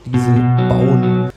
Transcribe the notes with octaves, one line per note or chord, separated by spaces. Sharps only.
B2
B2
F#3
B2
F#3